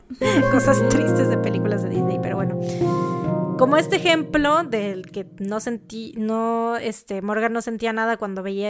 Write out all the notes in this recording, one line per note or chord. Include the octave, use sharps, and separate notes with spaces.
A#2 G#3 C4 C5
C#5
A#2 G#3 C4 C5
A#4
D#4
A#2 F3 C4 F4
A#2 F3 C4
C3 F3 C4 F#4
C3 F3 C4
C3 D#3 F#3 F4
C3 D#3 F#3 D#4